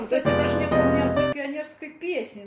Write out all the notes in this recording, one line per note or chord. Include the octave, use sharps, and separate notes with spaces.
F2 C3 F3 G#3 B3 D5
F2 C3 F3 G#3 B3 D#5
C3 D5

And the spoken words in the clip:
Ну, кстати, даже не было ни одной пионерской песни.